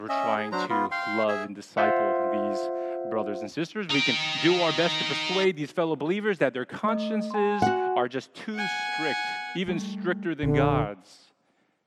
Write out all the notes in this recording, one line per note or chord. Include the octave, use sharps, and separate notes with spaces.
C#4 D#5 E5
G#4
F#3 D4 C5 A#5
B3 F4
F5 G5 C6
G#4 E5 G#5
F4 C5 E5 F#5
D#4 G5
A3 D#5
G#5 C6
F#4 F#5
F#5 G#5
G3 A3
A#1 D3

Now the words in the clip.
we're trying to love and disciple these brothers and sisters. We can do our best to persuade these fellow believers that their consciences are just too strict, even stricter than God's.